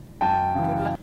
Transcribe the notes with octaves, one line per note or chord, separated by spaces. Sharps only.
F#2 G5 A5
C#3 E3